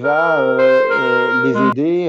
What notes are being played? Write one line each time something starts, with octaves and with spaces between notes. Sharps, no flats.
A#4
C5
A#4
G#3